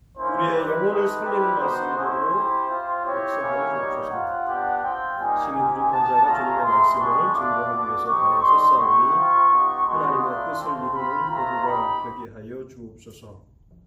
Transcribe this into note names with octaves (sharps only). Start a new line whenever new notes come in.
A#3 C#4 E4 C5
G3 C4 E4 G4 B4
A3 C4 D#4 G4 B4
G3 C4 E4 G4 B4
B3 D#4 F#4 C5
A3 C#4 E4 C5
C4 E4 G4
C4 F4
C4 E4 G4 C#5
A#3 C#4 E4 G4
G3 A#3 D#4 G4
C4 F4 F#5
B3 D4 G4
C4 F4 G5
G3 A#3 D#4 G#5
C4 D#4 G4
B3 D#4 G4 A5
A3 C#4 F4 A#5
G#3 C4 E4 C6
G#3 B3 D4 G4 C#6
A3 D4 F4 D6
B3 D4 F#4
C4 D#4 G4 C#6
G3 C4 D#4 C6
B3 E4 G4 C#6
C4 F4
B3 D#4 G4
G#3 B3 D#4 F#4 C6
A3 D4 F4
A3 C4 F4
C4 F4 B5
A3 C4 F4 A#5
C4 D#4 G4 B5